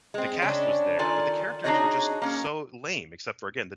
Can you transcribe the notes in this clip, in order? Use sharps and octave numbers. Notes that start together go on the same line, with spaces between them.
G#3 C4
C#3 C#4 D4
D#3 F4 A4 D5 G#5
D4 D#4 F#4 G#4 C#5 D#5
A#3 C#4